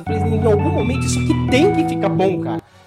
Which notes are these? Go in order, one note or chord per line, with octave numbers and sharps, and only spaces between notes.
F#2 D3 F#5
F#5
A5
E2 B2 D6
E6
D6
B5
A2 E3 F#5
A2 E3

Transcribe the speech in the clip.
Eu falei, em algum momento isso aqui tem que ficar bom, cara.